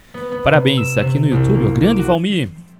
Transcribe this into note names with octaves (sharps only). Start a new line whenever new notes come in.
B3
B3
C3
E6
C3
C2
A#3
D6
F#4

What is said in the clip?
Parabéns, aqui no YouTube, ó, grande Valmir.